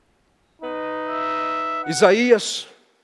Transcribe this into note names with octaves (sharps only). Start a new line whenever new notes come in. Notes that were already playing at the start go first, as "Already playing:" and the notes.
D#4 B4 D#5
E5
F#5